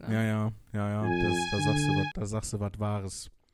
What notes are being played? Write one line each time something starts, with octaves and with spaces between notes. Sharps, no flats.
F2 G#5
D3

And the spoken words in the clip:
Ne? Ja, ja, ja, ja, das, da sagst du was, da sagst du was Wahres.